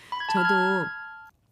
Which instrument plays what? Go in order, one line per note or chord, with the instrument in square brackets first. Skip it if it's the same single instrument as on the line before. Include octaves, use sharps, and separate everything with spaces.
[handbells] B5
G#6
A5
F6
G#6